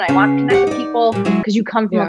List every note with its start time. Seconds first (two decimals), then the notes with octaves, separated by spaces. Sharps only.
0.08 C#3 B3 C#4
0.50 G4 C#5 F#5
0.67 D#4 D5
1.12 A#2 G3
1.25 F#3 G#3 E4 G#4